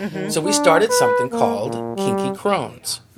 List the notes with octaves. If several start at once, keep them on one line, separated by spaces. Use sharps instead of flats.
D#3
D4
B4
A#3
A#2
G3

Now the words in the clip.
So we started something called Kinky Crones.